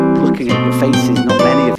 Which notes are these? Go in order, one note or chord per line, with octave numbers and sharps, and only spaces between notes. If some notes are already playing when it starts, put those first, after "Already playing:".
Already playing: E3 G3 C4
B2 A3 C4
G5
F#5
C5
C3 E3 B3 D5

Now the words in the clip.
looking at your faces, not many of